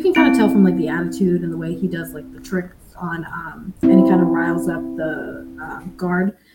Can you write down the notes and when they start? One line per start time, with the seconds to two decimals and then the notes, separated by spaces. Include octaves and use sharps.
0.15 C4 E4 D7
3.83 C4 E4